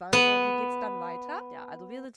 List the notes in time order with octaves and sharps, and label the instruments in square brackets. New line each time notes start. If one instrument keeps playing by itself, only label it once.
[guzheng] B3 F#5